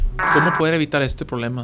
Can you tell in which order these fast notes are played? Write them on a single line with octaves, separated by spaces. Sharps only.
F#3 D3 E3 G3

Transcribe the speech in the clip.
cómo poder evitar este problema.